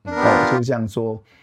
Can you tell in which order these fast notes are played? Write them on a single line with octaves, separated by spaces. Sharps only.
D4 A#4 B3 G4 F4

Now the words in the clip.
嗯哦，就像说